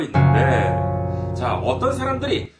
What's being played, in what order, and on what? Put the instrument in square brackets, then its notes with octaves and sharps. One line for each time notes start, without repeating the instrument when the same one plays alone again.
[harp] A#1 F#2 C#3 C#4 F#4 F5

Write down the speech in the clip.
있는데 자, 어떤 사람들이